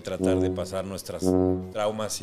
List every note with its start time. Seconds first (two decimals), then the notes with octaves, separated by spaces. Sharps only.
0.20 F#2
1.22 F#2